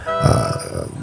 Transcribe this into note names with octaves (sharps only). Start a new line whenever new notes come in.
G3 B4 E5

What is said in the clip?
a,